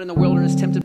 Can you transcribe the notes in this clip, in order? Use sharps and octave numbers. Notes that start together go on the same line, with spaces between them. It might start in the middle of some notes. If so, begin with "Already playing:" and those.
D3 F#3 C4